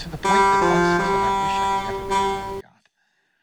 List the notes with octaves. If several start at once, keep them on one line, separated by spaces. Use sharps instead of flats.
G3
F3
G3
G3